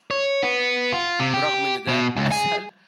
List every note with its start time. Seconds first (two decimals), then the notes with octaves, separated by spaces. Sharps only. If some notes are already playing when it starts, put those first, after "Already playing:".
0.11 C#5
0.42 B3
0.92 F4
1.19 C3
1.34 G4
1.88 B2
2.16 C#2
2.32 G#4